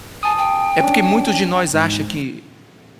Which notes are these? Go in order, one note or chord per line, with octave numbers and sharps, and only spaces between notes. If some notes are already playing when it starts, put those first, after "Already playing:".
G#5 A5 D#6
G5
C#4 D4
G#2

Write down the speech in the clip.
É porque muitos de nós acham que